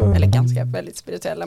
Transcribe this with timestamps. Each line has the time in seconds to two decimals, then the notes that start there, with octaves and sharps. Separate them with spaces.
0.02 G2
0.12 F2
0.22 G2
0.33 B2